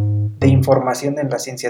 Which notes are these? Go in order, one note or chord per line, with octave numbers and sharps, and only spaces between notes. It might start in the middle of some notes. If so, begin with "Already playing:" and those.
Already playing: G#2
G2